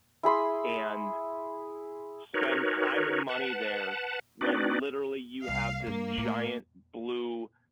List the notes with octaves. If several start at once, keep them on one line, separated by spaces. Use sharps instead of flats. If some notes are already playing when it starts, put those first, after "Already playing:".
E4 G#4 B5 C6
D#4 F#4 A#4 B4 C#5
B4 F#5 A5
C4 D4 D#4 F#4 B4 D5
C2 F5
G2 A#3
A2